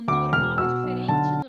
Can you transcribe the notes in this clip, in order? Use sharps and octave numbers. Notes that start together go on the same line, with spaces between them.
D2 D6
E1 F6
B2 E6
B1
D3 A5